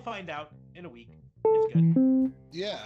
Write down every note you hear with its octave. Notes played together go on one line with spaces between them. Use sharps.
A4
E3
C4